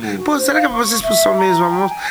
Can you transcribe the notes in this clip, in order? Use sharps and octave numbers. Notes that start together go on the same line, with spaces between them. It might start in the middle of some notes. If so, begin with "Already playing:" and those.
F#4
C5
F5
C#6
E5
A#5
G5
G#5